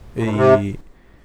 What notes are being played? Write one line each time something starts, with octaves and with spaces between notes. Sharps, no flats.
A#2
A2
G#2
C3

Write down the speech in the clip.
Y,